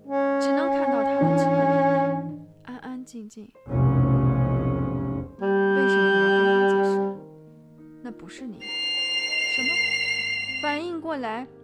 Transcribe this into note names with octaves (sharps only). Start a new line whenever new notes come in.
C#4
E3 D4
F1 B1 E2 G#2 C#4
G3 G6
C7 F7